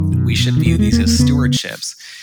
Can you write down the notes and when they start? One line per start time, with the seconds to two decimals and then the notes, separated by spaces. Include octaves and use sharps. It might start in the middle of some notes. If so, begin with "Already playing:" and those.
Already playing: F#2 D#3
0.12 B2
0.39 B2
0.57 D#3
0.65 E2 E3
0.79 G#3
0.92 E2 A#3
1.06 A#3
1.19 C#3 B3